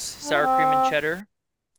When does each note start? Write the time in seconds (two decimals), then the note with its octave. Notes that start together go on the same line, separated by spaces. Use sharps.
0.22 D4
0.31 F4
0.40 C4